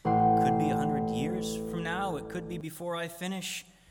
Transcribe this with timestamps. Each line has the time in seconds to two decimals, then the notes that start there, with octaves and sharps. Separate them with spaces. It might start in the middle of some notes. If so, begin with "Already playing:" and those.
0.05 A1 F#5 G5 C6